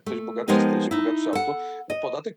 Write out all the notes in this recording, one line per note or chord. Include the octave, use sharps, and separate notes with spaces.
A3
F3 G#3 A#3 B3 D#4 G4
D#4 E4
A4 F#5
D#5